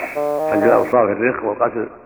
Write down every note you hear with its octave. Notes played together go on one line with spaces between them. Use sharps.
D3
D#3
D#3